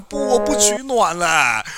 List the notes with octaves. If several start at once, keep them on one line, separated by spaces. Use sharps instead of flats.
G#3 C#5
B4
G#4